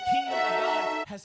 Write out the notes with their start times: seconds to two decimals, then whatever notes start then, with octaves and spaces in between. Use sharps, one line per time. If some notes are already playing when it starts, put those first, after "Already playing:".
Already playing: F#5
0.29 D#4 F#4 A4 E5
0.61 E5